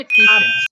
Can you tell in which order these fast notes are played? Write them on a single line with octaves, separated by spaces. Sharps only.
D#7 G7 G6 F7